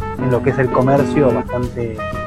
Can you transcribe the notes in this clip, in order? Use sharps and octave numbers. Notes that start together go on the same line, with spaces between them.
B2
B2
G#3
B2
B2